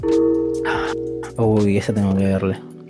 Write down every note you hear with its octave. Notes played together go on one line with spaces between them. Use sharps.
E4 G#4 A#4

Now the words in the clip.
Uy, esa tengo que verle.